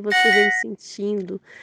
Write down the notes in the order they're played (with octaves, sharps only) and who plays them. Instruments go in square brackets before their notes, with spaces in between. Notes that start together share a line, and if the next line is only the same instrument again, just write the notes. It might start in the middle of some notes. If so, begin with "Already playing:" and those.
[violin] F#5 [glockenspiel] A#6
[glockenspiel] A#6
B6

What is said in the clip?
você vem sentindo.